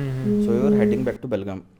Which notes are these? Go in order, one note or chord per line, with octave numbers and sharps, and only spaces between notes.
G#3
G#3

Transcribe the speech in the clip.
so ಇವರ್ heading back to Belgaum